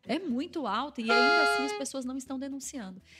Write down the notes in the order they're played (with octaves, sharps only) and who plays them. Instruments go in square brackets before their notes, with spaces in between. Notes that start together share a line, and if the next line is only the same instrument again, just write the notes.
[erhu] G#4 [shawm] F5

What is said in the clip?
É muito alto e ainda assim as pessoas não estão denunciando.